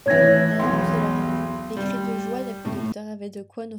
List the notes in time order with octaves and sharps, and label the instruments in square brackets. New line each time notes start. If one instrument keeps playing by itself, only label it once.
[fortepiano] A2 E3 [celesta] C#5 G#6 A#6
[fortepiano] B1 E2 [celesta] C6
[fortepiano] G3
A2